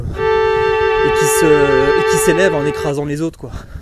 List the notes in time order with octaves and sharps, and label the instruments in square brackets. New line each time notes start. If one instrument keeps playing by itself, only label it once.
[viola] G4 A4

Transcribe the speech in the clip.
euh, et qui et qui s'élèvent en écrasant les autres, quoi.